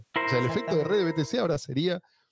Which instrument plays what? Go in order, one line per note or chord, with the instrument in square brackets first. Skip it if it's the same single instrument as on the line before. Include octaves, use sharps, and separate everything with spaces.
[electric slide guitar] E4 A#4 C5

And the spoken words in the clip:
O sea, el efecto de red de BTC ahora sería